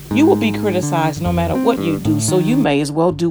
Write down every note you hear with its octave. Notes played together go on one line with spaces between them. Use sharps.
G#2
D3
F2
C4
G2
A2
D#3